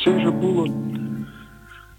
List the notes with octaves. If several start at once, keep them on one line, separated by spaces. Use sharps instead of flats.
C#2 A2 A3 D4 C#5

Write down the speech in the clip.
Це вже було